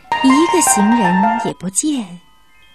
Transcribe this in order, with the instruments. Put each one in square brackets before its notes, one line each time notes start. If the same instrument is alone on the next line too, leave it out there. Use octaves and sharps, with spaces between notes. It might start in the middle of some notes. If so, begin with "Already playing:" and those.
[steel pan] A#5
C6
A#5
G5
A#5
A#5
A5
F5